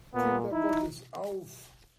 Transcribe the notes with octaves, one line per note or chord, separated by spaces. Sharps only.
A#2 B3
D#4 E4